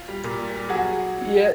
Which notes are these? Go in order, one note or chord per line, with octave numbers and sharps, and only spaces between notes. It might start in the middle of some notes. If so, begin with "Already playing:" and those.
Already playing: F4
G3
A#2
G3
G3
F#3 F#4 G#4